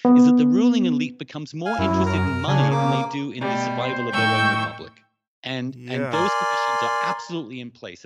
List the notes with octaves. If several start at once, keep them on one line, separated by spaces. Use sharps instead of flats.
B3
F5 G#5
F#2 E4
A#4 A#5
C#3 D4 G#5
A#3 D6
B2 G3 A3
C5
A2 D#3 G5 C#6 E6 G6
A#4 D5 G#5 C6